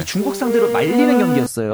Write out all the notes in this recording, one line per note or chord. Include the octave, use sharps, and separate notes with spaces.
G3
A#3
B3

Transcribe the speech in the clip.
이 중국 상대로 말리는 경기였어요.